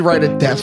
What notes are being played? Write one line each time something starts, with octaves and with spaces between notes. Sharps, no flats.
G#1 G#2 D#3 C4
D#3 G#3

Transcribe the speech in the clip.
write a death